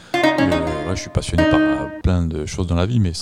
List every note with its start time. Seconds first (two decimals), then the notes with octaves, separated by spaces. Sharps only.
0.14 F4
0.23 D#4
0.38 C#4
0.52 D#4
0.67 F4
1.38 D#4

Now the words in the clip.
Euh, ouais, je suis passionné par euh, plein de choses dans la vie, mais c'est